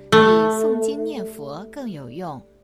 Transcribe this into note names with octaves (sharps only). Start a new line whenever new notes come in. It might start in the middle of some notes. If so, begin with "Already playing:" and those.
A3